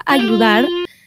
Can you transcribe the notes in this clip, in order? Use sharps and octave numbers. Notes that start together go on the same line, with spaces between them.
F4
G4
F4